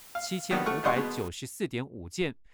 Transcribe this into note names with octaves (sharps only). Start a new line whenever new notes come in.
F5
D#3 F#3 G3 B3 D4
A3 F#5 C#6 F6
G#1 G3 D#4 F#5 C6 C#6
B2 G#3 B3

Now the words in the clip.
七千五百九十四点五件，